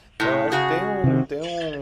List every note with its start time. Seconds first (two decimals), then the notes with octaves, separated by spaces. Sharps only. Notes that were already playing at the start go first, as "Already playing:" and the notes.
0.20 A2 C3
0.52 C#3 F#4 G#4
1.04 C3 D#3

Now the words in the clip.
Eu acho que tem um. Tem um...